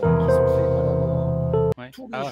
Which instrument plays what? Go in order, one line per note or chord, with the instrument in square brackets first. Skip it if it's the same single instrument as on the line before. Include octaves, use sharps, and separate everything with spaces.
[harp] E1 E2 C3 E3 G#3 [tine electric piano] A#4
[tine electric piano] C5
A4